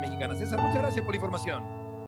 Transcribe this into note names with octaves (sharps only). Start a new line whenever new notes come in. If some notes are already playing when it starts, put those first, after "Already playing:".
Already playing: F#2 C#3 E3 F#5
F#2
A2 A5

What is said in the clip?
mexicana. César, muchas gracias por la información.